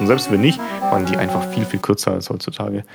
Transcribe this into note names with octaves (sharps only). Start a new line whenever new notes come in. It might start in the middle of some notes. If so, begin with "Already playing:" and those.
Already playing: F#4
D4
C#4
C4
C4
A#3 E4
G3
G3 C4
F#3
C#4
C4
B3